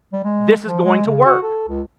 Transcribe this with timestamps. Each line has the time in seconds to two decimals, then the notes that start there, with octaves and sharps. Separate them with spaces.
0.13 G3
0.24 G#3
0.66 F3
0.85 G#3
1.06 C#3
1.25 F#4
1.43 A4
1.68 C#2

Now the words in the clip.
this is going to work.